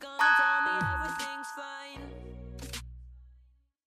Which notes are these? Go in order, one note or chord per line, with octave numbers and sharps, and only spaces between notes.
A5 A#5 C#6 D#6 F#6 G#6